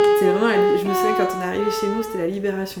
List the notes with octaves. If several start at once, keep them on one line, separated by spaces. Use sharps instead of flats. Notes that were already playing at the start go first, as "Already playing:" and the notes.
Already playing: G#4
G#4
F#4
A4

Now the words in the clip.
C'est vraiment, je me souviens quand on est arrivé chez nous, c'était la libération.